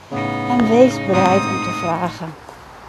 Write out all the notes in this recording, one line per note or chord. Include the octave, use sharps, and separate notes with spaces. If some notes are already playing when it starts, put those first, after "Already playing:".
A2 C#3 B3 D#4
G#2 C3 C4 D#6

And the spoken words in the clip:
En wees bereid om te vragen.